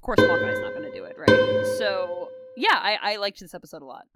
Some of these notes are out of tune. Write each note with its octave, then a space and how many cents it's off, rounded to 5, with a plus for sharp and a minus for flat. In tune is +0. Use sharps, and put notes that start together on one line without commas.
C5 -30
C5 -25